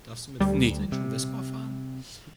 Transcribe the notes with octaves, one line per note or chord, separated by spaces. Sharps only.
D2 G3
C3